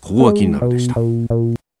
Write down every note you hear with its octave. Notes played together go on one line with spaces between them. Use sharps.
A#3
G#3
B2
A#2
A#2